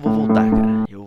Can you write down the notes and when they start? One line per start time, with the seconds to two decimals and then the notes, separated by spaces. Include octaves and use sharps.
0.06 A2
0.29 A2
0.52 A2